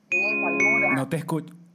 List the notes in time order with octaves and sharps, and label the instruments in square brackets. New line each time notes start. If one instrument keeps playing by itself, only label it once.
[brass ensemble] C#3 G#3 C#4 F4 [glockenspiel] D#7
[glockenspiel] C#7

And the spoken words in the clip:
No te escucho.